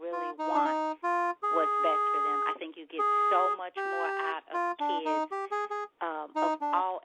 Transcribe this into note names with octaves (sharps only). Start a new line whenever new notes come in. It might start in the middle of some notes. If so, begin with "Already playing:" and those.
F4
D#4
D4
D#4
F4
G#4
G#4
G4
F4
D4
D#4
G4
G#4
G#4
D#4
D4